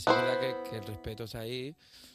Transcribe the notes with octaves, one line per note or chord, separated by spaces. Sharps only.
B3 E4 C5